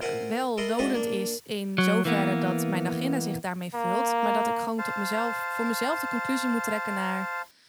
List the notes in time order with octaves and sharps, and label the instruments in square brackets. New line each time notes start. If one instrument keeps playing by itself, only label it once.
[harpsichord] F4 A#4 C5 E5 F#5 G#5
A4 A#4 D#5 E5 B5 C6
G#3 D4 F#4 A4 D#5 E5
A#3 D4
[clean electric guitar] F#3
E3 A#3 B3
[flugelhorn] A#3
[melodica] C5 F5 A5